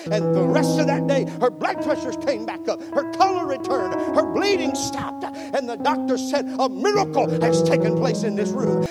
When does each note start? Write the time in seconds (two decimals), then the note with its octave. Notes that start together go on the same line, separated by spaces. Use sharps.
0.06 E3
0.21 E3
0.35 C4
0.49 C#4
0.64 D#4
1.74 D#4
1.78 E4
2.92 E4
3.22 F#4
3.60 E4
3.65 F#4
3.79 E4
3.93 D#4
4.08 C#4
4.55 C4
4.65 C#4
5.80 C4
6.95 D#3
7.15 D#3
7.24 E3
7.41 E3
7.52 F#3
7.80 F#3
8.09 G#3
8.38 F#3
8.61 E3
8.67 F#3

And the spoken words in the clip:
And the rest of that day, her blood pressures came back up. Her color returned. Her bleeding stopped. And the doctor said, A miracle has taken place in this room.